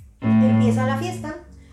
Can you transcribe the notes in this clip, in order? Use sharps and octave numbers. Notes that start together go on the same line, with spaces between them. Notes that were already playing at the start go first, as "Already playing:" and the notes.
A2